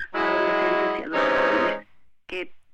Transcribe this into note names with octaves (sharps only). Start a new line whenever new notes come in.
F#3 G#3 E4
G#2 C3 E3 G#3 C#4 D#4